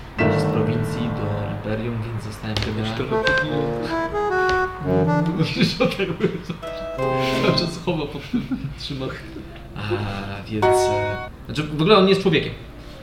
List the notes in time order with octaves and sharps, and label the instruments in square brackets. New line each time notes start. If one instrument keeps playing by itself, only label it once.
[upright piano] G1 D#3 A3 A#4 B6 E7
[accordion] A3
C5
A#2
E4
G#4
F#4
F#2
D4
[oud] E3 D#4 [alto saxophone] E5
[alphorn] C3 [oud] C4 G#4 [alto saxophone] C5
[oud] C#3 A3 D#4
[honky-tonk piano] F#4 [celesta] D#5 A#5